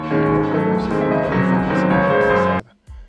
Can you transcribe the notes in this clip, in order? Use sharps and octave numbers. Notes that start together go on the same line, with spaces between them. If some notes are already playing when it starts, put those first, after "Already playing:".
Already playing: D#2 C#5
D#3 G#3 C#4
G#2
F#3 A3
E2
D#3 G#3 C4
E5
C#2 D#5
C3 F#3 C#4
E2
D#3 F#3 C4
C#2 C#5
C#3 G#3 C5
F#2 C5